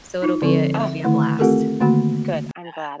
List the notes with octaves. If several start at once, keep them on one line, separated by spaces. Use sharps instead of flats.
D#4 F4
D3 F3 C4 A4 C#6
E5
D3 D#3 A3 E4
A3 C4 F4 G4 A4 A#4
D3 D#3 A3 A#3 F#4 B5